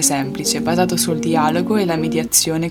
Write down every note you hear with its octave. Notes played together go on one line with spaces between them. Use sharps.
C#4
G3
A#3
A#2
A#2
A#3
C#4
C#4
F4
A#3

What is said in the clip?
semplice, basato sul dialogo e la mediazione